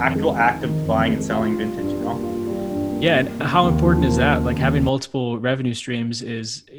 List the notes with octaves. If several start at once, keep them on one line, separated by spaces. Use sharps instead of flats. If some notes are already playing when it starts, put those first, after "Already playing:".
Already playing: F2 D#3
G#3
D#4
D#3
F2
G#3
F4
G3
G2
A#3
F4
G3
G2
A#3
A#3
C#3
D#2
F3
A#3
C#3
D#2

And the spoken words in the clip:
actual act of buying and selling vintage, you know? Yeah, and how important is that? Like having multiple revenue streams is,